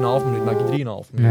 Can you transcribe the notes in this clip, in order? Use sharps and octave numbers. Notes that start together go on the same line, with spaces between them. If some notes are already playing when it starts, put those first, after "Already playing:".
Already playing: G4
A2
A2
G#3
F3